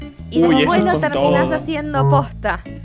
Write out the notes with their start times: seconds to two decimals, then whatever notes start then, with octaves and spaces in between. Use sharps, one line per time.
0.42 A#3
0.52 C4
0.70 G#3
1.17 F3
1.92 C#3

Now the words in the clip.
Y Uy, después lo con terminas todo. haciendo posta.